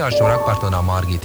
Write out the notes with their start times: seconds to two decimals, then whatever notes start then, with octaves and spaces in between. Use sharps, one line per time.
0.11 D5
0.23 A5
0.35 C#6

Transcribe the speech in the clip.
alsó rakparton a Margit